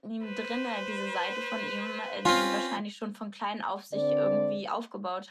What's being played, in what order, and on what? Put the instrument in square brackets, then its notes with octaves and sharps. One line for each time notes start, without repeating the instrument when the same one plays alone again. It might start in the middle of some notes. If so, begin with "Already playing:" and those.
[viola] B4 C5
[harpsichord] C4 C#4 [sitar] F4
[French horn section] D3 C4 D5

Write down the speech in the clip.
in ihm drinne, diese Seite von ihm, die wahrscheinlich schon von klein auf sich irgendwie aufgebaut